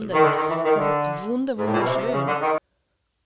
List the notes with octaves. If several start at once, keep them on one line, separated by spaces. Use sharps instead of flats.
D#3
D3
D#3
E3
D#3
D3
G#2
A2
A#2
B2
C3
C3
C#3
D3
D#3